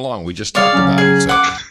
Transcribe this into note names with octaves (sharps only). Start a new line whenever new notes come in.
G3 G#4 C#5 D5 F5
C#3 F#3 C#4
G#4
F#5 D6